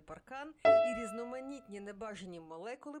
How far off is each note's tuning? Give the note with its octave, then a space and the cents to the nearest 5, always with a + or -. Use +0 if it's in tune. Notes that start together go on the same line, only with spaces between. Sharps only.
E5 +15